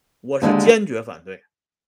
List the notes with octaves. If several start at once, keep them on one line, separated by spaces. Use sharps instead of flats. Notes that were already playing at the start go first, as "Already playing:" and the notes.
D#2 D3 F3 G#3